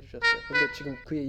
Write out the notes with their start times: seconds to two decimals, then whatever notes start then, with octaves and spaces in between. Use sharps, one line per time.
0.23 A#4
0.54 B4